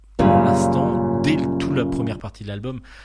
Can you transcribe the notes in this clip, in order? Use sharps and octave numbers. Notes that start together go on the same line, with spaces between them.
F#2 A#2 C#3 G3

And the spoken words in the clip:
pour l'instant, dès toute la première partie de l'album,